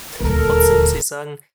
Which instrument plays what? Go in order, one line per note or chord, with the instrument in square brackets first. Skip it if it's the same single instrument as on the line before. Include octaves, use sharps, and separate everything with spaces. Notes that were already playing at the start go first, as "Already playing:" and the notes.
[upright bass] D#1 D2 [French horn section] A4 A#4